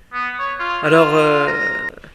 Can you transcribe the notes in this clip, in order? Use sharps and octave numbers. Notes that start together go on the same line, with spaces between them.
B3
C#5
F4
F4
A#5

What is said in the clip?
Alors, euh,